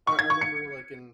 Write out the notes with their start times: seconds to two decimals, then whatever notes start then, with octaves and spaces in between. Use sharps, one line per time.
0.07 C#6
0.19 G#6
0.30 C#6
0.41 C#7